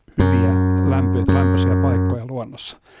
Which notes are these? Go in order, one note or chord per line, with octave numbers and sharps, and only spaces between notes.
F#2
F#2